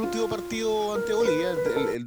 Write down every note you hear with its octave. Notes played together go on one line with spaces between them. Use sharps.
F4
A#4
A#4
B4
B4
A#4
A4